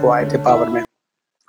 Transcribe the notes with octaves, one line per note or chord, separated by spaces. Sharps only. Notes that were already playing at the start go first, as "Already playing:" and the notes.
Already playing: D3 C#4
A3 A4
E4 E5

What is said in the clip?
वो आए थे पावर में।